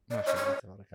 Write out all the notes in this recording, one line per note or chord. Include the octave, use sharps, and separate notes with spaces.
D5
D#5
C#5
C#5